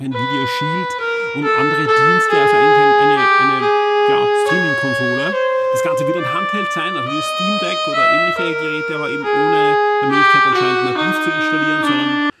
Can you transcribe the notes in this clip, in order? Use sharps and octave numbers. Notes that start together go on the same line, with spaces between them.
B4
A#4
A4
A4
G#4
G4
G#4
C#5
C5
D5
D#5
E5
A#4
G#4
G4
F#4
D#4
D4